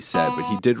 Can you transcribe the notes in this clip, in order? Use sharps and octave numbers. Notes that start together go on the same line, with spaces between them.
B3